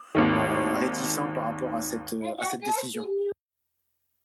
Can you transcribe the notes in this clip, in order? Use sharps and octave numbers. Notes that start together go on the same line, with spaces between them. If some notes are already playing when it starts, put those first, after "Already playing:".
G#1 D#2 D#3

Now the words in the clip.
réticent par rapport à cette à cette décision.